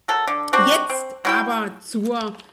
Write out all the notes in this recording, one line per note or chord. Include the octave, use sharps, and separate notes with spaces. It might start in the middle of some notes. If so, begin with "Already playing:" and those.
F#3 A4 A#4
D3
G3 C4 D4 F#4
C4
F#3 E4 G5